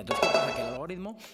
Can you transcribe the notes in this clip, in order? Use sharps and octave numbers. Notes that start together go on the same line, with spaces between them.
C#5
E5
E5